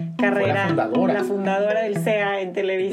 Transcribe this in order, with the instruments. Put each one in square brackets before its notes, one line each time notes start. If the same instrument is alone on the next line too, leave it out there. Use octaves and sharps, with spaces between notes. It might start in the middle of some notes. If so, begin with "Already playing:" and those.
Already playing: [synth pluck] E3
B3
A2
E4
B3
F#4
F#3
B4
E3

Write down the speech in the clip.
carrera. fundadora. La fundadora del CEA en Televisa.